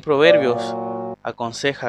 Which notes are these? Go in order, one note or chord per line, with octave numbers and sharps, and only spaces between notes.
A#2 F#3 D5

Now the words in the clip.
Proverbios aconseja